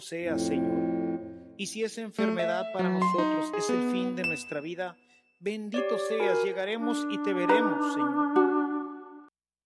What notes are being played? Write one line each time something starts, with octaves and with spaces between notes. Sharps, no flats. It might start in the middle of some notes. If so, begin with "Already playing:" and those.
F2 A2
A3
E5
F#3
C6
D#4
G#4
B3
E7
G4 C#5 D5
F#4 A#4 G#5 B5
D4
D#4 B4 A#5
F#4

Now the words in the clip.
sea, Señor. Y si esa enfermedad para nosotros es el fin de nuestra vida, bendito seas, llegaremos y te veremos, Señor.